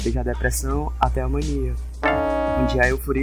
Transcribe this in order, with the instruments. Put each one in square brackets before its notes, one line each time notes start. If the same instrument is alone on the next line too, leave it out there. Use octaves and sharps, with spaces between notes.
[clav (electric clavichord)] D3 A4 F5 [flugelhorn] C#4 [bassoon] D#4